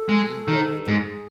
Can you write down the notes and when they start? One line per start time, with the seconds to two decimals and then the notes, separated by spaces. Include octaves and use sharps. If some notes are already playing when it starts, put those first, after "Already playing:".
Already playing: A4
0.09 G#3
0.48 D#3
0.87 G#2 G#4